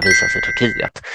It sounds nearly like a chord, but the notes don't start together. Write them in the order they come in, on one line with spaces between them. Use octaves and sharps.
B6 G6 C7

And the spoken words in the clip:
visas i Turkiet.